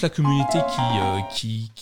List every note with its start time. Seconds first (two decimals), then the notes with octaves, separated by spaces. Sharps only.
0.24 G#5 C6
0.39 F5 G#5
0.49 E5
0.55 C#5 F5
0.78 G5 A#5
0.89 G5 A#5
1.01 G5 A#5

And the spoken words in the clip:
la communauté qui, euh, qui,